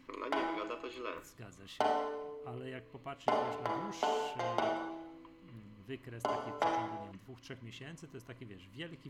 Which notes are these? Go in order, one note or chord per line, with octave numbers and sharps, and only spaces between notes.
E3
D3
D3
E3
D3
F3
E3
D3
E3